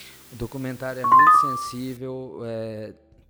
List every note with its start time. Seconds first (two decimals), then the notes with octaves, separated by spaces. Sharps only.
1.04 C#6
1.12 C6
1.19 A6
1.27 D#6
1.34 D6